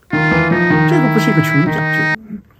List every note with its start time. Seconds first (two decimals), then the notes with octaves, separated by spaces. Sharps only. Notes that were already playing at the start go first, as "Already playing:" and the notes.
0.12 D#3 F4
0.31 E3
0.50 F3 D#4
0.70 D#3
0.90 E4
1.66 D#3 D#4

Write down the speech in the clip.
这个不是一个穷讲究，